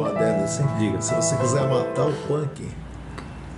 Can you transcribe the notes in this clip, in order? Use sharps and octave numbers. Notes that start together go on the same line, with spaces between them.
D5
E3 E5
A2
A2
G3
E3 E5
A2
C5
A2 A4
B4
G3
B4
G3 A4
G3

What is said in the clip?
uma adenda assim. Diga. Se você quiser matar o punk,